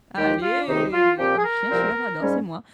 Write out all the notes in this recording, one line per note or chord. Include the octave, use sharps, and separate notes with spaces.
D#2 D#3 G#3 D#4 G4
F4
C#2 C3 D#3 D#4
F4
A#2 F3 C4 G4
G#4
A#4
C2 A#2 F3 C4
G#2 G3 C#4